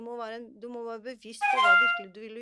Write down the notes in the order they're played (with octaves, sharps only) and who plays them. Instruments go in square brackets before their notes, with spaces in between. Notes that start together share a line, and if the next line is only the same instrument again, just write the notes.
[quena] G#5
G5
C6
F5